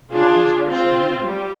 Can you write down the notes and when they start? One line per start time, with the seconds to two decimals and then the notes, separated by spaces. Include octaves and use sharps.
0.12 D4 F4 G#4
0.68 C4 F4 C5
1.24 G3